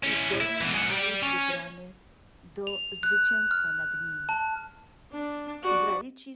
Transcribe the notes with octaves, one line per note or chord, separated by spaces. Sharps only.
C#4 E4
E4
B2 E3
G#3 F#5
G4 D5
C#4
F7
F#6
F6
A5
D4
F#4 D5